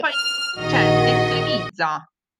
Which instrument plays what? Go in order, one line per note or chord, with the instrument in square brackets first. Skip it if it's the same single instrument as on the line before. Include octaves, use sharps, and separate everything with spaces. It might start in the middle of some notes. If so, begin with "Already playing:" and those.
[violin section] F6
[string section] A#1 D#3 [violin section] F#4 D#5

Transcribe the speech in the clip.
poi cioè, si estremizza.